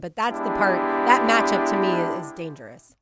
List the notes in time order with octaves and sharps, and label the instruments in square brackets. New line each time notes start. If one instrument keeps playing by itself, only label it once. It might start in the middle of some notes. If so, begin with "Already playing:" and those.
[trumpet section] G#3 B3 D4 E4 G4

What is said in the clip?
But that's the part that matchup to me is, is dangerous.